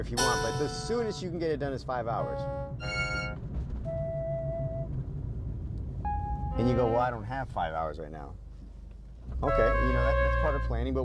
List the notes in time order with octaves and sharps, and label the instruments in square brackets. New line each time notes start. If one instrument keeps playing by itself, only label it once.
[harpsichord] A4 B4 C5 F#5 A5
[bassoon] C#4
[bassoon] G#2 [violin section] F6 C#7
[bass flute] E5
[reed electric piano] G#5
[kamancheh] C4
[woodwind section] C#5 [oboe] E5
[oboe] C5